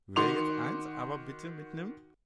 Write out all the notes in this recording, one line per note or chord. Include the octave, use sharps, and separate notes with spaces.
D#3 F#4 C6 D6 F7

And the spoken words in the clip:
Wäre jetzt eins, aber bitte mit einem